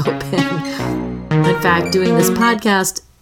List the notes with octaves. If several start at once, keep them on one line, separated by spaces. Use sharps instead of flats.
C#3
C#4
C7
B1
D#3
A#4
F2
D7
A#3
F#3
C#7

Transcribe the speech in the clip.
open. In fact, doing this podcast